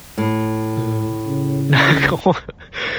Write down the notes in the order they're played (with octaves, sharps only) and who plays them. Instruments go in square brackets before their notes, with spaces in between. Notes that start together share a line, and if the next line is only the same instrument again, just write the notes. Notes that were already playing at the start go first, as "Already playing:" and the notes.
[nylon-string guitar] A2
[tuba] C#3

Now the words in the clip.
うん。なんか